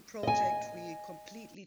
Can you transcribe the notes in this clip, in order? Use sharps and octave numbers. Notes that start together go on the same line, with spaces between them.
D#5 G#5